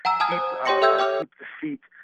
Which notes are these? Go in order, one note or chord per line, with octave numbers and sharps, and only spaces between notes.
F#5 G#5 A#5 E6
G#5 A5 D#6 F6 G#6
C5
G4 C#5 G5 C6 A#6 C#7
A4 E5 G5 E6 G6 G#6
C#5 G5 D6 F6 F7